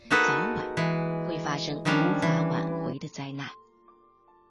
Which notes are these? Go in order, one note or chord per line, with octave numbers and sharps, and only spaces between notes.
A#3 D#4 F#4 G#4 A4 B4
E3 G#3
D#3 F3 G3 C#4 D4
E3